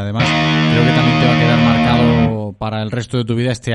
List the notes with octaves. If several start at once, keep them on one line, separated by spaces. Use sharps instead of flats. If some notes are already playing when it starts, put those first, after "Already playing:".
D#2 D#3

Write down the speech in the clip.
Además, creo que también te va a quedar marcado para el resto de tu vida este